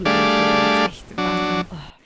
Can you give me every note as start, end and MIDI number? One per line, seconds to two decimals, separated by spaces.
0.05 0.86 55
0.05 0.86 57
0.05 0.86 62
0.05 0.86 68
0.05 0.86 74
0.05 0.86 77
1.18 1.61 54
1.18 1.61 62